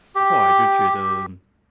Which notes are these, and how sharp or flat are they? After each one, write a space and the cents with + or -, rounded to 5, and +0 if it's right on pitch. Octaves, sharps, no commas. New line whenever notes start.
G4 +0